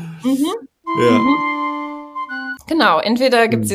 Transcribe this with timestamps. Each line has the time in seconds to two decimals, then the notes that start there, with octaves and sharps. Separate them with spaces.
0.86 E4 C6
1.25 D4
2.15 C6
2.29 C4 F#6